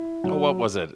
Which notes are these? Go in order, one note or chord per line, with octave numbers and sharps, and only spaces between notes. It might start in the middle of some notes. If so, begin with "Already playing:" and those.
Already playing: E4
F#3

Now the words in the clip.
oh, what was it?